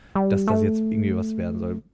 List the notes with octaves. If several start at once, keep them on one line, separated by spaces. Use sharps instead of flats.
G3
A3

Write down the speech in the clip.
dass das jetzt irgendwie was werden soll.